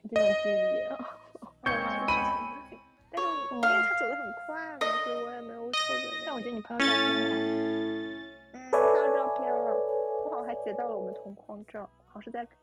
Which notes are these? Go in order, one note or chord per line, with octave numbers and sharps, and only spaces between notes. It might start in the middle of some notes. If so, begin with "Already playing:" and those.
D#5
G#3 C4 C#5 G6 C#7
B5 D#7
C#5
F5
D#5
D#5 A#6
A2 C#4 A6
A4 B4 C#5 D5 E5 G#5